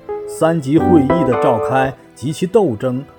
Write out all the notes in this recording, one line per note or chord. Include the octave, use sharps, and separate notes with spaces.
G#4
F#2 B3 D4 F#4 G4 G5
C4 E4 G4 B4 E5 B5
A4 D5 F#5 C6 D6 D#6